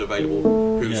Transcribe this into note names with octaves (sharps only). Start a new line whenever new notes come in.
D#3
A3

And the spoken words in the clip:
available, who's